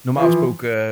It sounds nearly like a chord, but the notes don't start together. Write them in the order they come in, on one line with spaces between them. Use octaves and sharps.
E3 F3 E4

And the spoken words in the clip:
Normaal gesproken